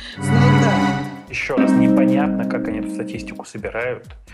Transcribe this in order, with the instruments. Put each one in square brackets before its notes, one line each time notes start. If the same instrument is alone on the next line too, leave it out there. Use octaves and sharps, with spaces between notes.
[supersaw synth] G2 C#3 F#5 B5
[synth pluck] G3 A3 C4 D#4